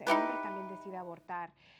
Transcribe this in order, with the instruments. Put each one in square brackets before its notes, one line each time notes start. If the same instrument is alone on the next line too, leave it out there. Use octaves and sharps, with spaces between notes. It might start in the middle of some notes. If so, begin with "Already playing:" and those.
[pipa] D#4 E4 G4 B4